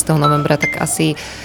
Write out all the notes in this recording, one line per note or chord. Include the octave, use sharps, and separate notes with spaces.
E6
C7